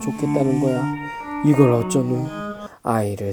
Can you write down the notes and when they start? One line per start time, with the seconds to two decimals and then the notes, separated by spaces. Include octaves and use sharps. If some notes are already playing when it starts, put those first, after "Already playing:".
Already playing: A3
0.15 D3
0.41 D3
0.67 A#4
0.93 A#4
1.20 D4
1.46 D#4
1.72 F#3
1.99 D#3
2.25 G#3
2.51 G#3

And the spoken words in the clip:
좋겠다는 거야. 이걸 어쩌누? 아이를